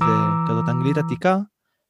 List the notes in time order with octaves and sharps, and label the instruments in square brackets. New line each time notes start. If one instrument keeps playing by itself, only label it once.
[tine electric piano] E3 A#5 D6 E6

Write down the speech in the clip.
זה כזאת אנגלית עתיקה,